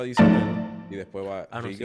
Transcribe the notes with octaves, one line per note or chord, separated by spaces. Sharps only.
G#2 F3 A3 D5 A5